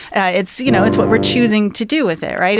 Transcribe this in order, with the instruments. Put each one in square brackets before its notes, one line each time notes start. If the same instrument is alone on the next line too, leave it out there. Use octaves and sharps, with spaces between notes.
[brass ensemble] D2 G2 [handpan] B2 D3 F4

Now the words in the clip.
Uh, it's you know it's what we're choosing to do with it, right?